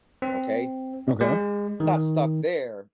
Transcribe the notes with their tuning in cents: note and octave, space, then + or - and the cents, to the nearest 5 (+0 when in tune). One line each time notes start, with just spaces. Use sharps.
C4 -5
G#3 -25
D#3 +20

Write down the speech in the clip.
Okay, okay. got stuck there.